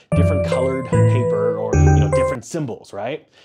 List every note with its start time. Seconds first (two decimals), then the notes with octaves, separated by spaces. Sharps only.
0.12 F#2 E3 D5
0.52 C5
0.92 A2 E3 B4
1.73 E2 D3 G4
1.87 G4
2.13 C5